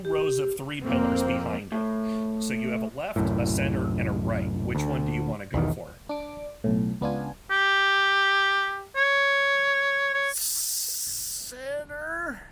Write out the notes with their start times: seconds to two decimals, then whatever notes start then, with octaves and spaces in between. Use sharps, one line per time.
0.05 G4
0.84 F2 A#3 C4
1.72 A2
3.16 C2 F#2 A2
4.75 D2
5.54 B1 E2 D#3
6.09 D4 D6
6.64 B1 A2
7.01 C#2 B3 D4 F4 G#5
7.51 G4
8.96 C#5
10.14 C#5